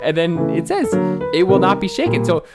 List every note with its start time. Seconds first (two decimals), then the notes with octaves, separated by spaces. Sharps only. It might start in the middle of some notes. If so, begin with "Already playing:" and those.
Already playing: B4
0.35 C#3 E3 A3
0.83 A4
0.92 D3 F#3 A#3 A#4
1.21 B4
1.48 C3 D#3 G3 B3 A#4
2.06 A#2 G3 A#3